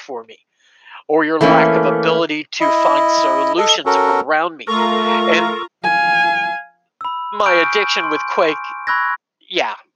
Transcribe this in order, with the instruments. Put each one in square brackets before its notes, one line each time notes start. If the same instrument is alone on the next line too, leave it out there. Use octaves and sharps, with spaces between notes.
[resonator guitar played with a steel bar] E3 A3 A#3 C#4
[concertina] E4 D#5
A4 D#5
C#4 F#4 A4 A#4
[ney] A3 [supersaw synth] F4 A#5 [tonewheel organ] A4 A#4 [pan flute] C#6
[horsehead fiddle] F5 G#5
[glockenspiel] B5 E6
G#5 C#6 D#6 F6 G6 D7
C6
B5 C#6 E6 F#6 G#6 A#6